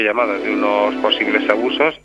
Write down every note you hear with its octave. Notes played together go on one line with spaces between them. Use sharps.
C4 D4 E4 F#4 A4 B4